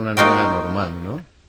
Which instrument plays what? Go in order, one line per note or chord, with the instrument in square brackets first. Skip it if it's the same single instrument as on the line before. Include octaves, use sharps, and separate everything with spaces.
[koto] A#3 D#4 F4 F#4 G5